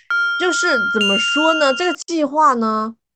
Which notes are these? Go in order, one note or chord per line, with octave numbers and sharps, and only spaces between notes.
F6
F7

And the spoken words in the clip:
就是怎么说呢？这个计划呢，